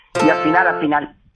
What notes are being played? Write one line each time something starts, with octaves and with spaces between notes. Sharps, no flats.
F3 A4